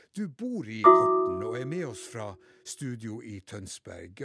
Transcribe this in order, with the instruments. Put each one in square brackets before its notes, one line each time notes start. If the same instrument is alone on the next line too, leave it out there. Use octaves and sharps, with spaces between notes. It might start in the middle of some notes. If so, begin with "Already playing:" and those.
[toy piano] E4 F#4 E5 C6 D6 D#6